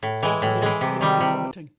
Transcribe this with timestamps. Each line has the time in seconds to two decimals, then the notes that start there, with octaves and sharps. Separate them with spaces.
0.03 A2
0.23 E3 G#3
0.42 A2
0.62 E3 G#3
0.81 C3
1.01 D#3 G3
1.20 C3